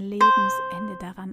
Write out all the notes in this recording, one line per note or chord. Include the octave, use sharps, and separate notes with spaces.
C5